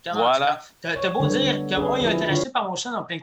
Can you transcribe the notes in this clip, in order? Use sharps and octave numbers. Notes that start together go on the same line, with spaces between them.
C#5
D3 G3 A4 B4
B3
C#4 D4 G#4 B4
F3 E4
D3 D4 F4 C#5 F5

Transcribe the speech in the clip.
Comment Voilà. t'as beau dire, comme, oh, il a été racheté par mon chien en plein de